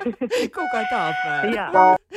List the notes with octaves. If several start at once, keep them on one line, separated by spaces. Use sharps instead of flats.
F#5
F#3 D#4 D#5 F#5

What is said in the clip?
Kaut kā tā apmēram. Jā.